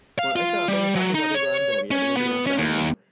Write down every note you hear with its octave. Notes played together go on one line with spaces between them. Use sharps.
F5
F4
G3
F#3
D#4
C#5
C#4
B3
C#4
D#2